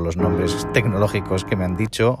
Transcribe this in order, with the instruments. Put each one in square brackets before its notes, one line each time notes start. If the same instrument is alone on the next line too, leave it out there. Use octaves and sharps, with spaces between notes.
[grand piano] A#1 G#2 E3 G#3 D#4 [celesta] G#4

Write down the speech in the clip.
los nombres tecnológicos que me han dicho